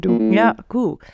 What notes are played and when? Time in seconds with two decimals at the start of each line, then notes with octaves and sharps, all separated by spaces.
0.08 A#2
0.19 A2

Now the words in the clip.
doe. Ja, cool.